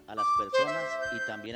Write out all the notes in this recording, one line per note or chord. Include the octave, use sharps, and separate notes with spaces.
D6
C5
E5
G6